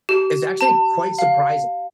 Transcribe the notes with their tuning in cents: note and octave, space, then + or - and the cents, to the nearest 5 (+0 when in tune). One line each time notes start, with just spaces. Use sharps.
G4 -45
A5 +30
F5 +10